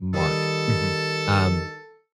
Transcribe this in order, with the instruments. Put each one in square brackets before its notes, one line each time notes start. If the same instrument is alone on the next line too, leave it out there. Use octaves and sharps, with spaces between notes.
[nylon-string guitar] D#3 G3 [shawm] A4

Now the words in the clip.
Mark. Mhm. Um,